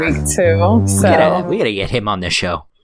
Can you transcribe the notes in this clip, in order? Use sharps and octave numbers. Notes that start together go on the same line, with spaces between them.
D2
G2
F3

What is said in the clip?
week too. We So gotta, we gotta get him on this show.